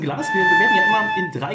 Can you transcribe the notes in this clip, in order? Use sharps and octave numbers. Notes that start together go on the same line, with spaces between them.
A5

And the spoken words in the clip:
Glas. Wir bewerten ja immer in drei